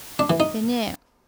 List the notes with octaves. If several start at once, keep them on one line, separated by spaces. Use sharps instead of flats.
D4
E3
D#4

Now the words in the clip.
でね